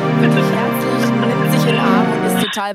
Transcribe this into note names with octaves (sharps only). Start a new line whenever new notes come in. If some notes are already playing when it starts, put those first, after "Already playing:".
Already playing: C3 D#3 G3 A#3 D5
C5
D5
C3 D#3 F#3 A#3 F#5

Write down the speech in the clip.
wirklich herzlich, nimmt sich in den Arm und ist total